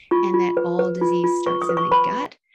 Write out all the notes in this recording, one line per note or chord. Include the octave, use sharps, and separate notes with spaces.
F4 C#6
F4
B4
B4
F4
F4
B4 C#6
D#6
B4
C#6
B4 B5